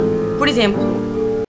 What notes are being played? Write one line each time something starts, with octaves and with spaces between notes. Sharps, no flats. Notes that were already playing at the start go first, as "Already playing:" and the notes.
Already playing: A1 G#2 F3 G#3 C4 A4
A#2 G3 A#3 D4 G#4
A4
G#4